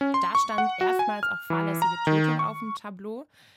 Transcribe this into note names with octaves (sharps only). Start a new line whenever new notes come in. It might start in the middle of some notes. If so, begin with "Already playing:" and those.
C#4
C6
C#6
F#5
F#4
G#5
F6
E3
A#5
D#3
C#6